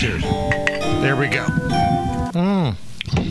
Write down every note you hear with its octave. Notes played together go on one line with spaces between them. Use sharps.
D3 G3
D#3 F4 D#5
B4
F4 G4 G5
B3